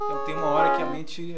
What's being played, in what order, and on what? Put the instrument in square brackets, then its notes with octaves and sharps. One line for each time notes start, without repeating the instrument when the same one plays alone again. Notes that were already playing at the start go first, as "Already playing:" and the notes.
Already playing: [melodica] G#4
C#5
G#4
[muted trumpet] C#4 [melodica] F4
[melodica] C4